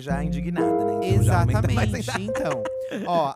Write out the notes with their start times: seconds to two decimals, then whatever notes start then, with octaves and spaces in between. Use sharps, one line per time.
0.10 A1 F3
0.58 E4 G#4 A#4 F5
1.10 C2 G2 A#2
2.28 C5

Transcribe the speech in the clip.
já indignada, né? Então Exatamente. Já então, ó,